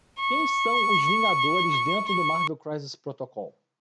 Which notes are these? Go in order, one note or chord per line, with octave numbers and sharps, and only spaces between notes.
C#6
C#6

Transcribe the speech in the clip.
quem são os Vingadores dentro do Marvel Crisis Protocol?